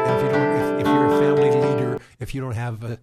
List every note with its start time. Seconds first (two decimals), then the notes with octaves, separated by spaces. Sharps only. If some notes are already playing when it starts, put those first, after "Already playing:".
Already playing: C3 E4 A4
0.08 G3
0.33 C3 D4 G4
0.60 G3
0.85 D3 A3 D4
1.11 G3
1.37 D3
1.62 G3